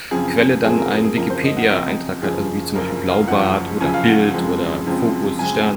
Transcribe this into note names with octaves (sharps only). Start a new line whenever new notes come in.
F#2 C#3 F3 C4 G#4
F#2 C#3 F3 C4 G#4
A#4
G#4
G#4
F#2 C#3 F3 C4 A#4
C5
D#5
F#5
F#2 C#3 F3 C4 D#5
F#1 F#2 C#3 F3 G#4
F#1 F#2 C#3 F3 A#4
F5
F#1 F#2 C#3 F3 F#5
F#1 F#2 C#3 F3 G#5
F5
F#5
F#2 C#3 F3 G#3 C4
F#2 C#3 F3 G#3 C4
F#2 C#3 F3 G#3 C4 G#5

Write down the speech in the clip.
Quelle dann einen Wikipedia-Eintrag hat, also wie zum Beispiel Blaubart oder Bild oder Fokus, Stern,